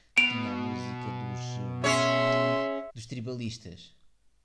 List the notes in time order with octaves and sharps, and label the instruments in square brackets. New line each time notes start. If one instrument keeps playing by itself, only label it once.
[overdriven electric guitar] B2 [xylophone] D7 F7
[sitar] C#4 G#4 C#5 [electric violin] E5 C6